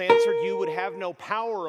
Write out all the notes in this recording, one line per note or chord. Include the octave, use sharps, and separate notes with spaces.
A#4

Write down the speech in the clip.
answered, You would have no power